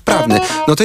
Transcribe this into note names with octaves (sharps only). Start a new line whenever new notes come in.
D#4
F#4
D#4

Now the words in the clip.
prawny, no to